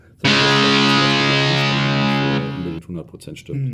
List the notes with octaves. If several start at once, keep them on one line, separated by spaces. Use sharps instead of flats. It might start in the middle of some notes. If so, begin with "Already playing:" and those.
C#3 G#3